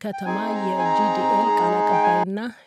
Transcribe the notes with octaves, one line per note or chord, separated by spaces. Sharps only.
G5
C4 D#4 G#4 G#5
A#5
G#5
A#5
G#3 D#4 G#4
G5
G#5